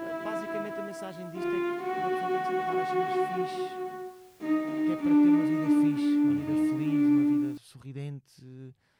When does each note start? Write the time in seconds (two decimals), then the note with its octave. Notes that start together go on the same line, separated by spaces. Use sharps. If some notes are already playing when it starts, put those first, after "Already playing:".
Already playing: E4
1.36 F4
1.83 F#4
4.41 D#4
4.72 D#4
5.04 D4
5.34 D#4
5.64 D4
5.95 D4
6.41 D#4
6.86 D4